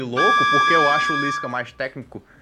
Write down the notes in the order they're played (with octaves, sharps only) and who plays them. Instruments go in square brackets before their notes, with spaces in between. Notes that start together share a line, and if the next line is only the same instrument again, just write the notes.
[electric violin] D6 G#6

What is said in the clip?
louco porque eu acho o Lisca mais técnico,